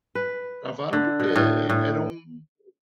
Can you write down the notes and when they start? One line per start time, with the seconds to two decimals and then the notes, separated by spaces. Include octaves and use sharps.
0.15 B4
0.93 D3
1.20 B2
1.36 A2
1.70 A2